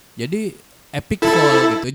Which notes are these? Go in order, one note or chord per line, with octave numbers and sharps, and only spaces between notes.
E4 A4